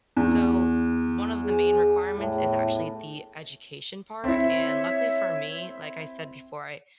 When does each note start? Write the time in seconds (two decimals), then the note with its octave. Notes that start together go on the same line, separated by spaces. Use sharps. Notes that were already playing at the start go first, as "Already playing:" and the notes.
0.17 E2
1.45 G#4
2.19 A2
4.24 C4 E4 C#5 E5